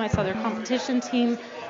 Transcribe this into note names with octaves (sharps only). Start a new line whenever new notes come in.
E2
D#3
F3
G2
A3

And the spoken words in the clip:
I saw their competition team